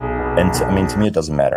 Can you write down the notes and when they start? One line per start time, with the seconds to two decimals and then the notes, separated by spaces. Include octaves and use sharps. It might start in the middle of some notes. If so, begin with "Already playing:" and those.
Already playing: B1 G#4
0.19 B2
0.54 B1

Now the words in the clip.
And to, I mean, to me, it doesn't matter.